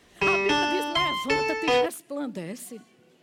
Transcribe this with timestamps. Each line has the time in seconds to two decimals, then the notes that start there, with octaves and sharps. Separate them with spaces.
0.22 G3
0.49 D4
0.95 C6
1.30 A4
1.68 B3